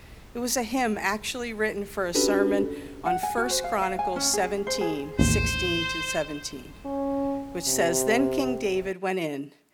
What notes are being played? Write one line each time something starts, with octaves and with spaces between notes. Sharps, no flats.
C#4 D4 F#4 G4 A4 B4
F#5
G#5
F#4
C5
F5
F5
G#5
C#4
G#4
C5
G#4
A1 D#2 C5
C#4
C3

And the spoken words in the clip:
It was a hymn actually written for a sermon on 1 Chronicles 17, 16 to 17, which says, Then King David went in